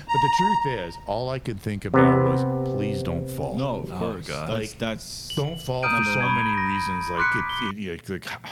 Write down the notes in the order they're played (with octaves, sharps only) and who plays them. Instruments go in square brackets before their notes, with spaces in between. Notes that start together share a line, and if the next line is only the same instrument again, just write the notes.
[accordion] A#5
[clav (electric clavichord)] C3 B3
[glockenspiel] F#7
A#5 D#6 F6 G6 D7 D#7
B5 C#6 G#6
A#6
C6 D6 F6 F#6 B6 C#7
G7